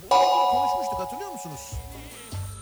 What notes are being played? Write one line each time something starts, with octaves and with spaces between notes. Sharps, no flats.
C#5 F#5 G#5 B5